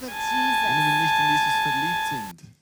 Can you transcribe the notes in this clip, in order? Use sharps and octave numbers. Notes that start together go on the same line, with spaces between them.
G#5 A5